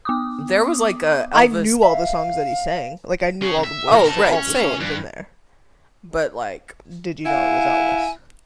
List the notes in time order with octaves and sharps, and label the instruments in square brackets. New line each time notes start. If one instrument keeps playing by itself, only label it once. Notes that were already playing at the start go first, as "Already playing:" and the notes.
[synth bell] B3 D6 D#6
[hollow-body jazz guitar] E5 [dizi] F5
[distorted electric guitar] C#4 G#4
E5
B2 A#4
E4 A5
C#4
G2
[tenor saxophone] E4 [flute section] F5 F#5 [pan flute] G#5